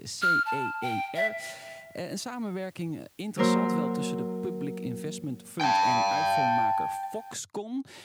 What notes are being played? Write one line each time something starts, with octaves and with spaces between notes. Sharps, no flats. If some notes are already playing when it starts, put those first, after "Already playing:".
F6
A5
G5
E5
F#3 A#3 A#4 C5 E6
G5 A5